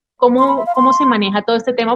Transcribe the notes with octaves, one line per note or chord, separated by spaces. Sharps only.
C6
B5
E5
F5
C6